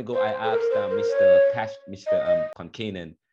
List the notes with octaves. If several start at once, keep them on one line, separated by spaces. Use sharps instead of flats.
C5
A4
A#4
C5
A#4
C#5
D#5
D#5